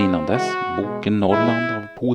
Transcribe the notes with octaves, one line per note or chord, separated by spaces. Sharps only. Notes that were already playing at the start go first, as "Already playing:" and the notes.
Already playing: C4
C#3 E3 G#3 F#4
B2 G#3
A2 E3 G#3 E4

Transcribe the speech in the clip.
innan dess, boken Norrland av Po